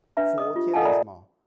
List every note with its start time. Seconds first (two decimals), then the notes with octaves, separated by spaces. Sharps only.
0.17 D4 B4 E5 A#5
0.38 D#5 D#6
0.56 F4 G4
0.73 A4 D#5 F5 F#5 G#5 A5
0.85 A#4 D5 E5 A#5 B5